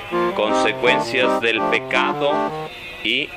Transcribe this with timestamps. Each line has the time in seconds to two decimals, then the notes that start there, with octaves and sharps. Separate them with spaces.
0.12 F3 A#3 F4
0.30 G3
0.48 C4 D#4 G4
0.66 C3
0.84 D#3 A3 D4
1.02 A#2
1.20 G3 C4 D#4 G4
1.38 A#2
1.57 F3 A3 D4 G4
1.75 C3
1.93 G3 D4 F4
2.11 D3
2.29 A3 D4 G4
2.48 D#3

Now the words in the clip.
consecuencias del pecado y